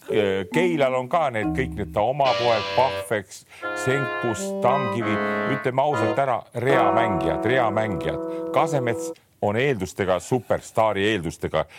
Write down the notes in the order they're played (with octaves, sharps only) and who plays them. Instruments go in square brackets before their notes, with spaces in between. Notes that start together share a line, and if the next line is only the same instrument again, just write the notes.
[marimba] G4 A4 C#5
B3 A5
D2 E3 D#4 F#5
[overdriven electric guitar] B4 D5
[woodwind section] G#2 F4
[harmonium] G3
[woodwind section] C5 B5 D#6
[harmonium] G#2 [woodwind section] C#3 G#3 A3
[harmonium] A2 B4 D#5 [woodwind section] F#3 F4
[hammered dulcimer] E3 F#3